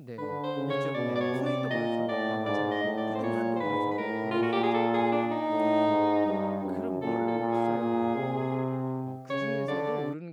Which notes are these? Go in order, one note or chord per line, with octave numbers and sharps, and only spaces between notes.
D3 B4
C5
C#3
C#5
B2 D5
D5
C#5
C3
D5
A#2 D#5
A2 D5
G#2 D5
D#5
A2
D5
C5
A#2 C#5
C5
G#2 B4
B4
A2 A#4
A#2 F4
F#4
G4
G#4
A4
G#4
D4
D#4
A2
G#2
G2
F#2
A#2 A4
A4
A#2
G#4
A#2
C3
C#3 C#5
D3 D5